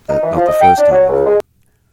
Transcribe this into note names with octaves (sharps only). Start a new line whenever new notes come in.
D#4
E3
F3
D#5
G5
D4
F#3
C#2
G#3